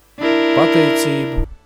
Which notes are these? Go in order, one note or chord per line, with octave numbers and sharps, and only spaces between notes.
D4 E4 A#4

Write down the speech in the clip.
Pateicība,